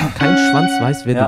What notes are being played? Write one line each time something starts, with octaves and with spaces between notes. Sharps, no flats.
C#4 F#5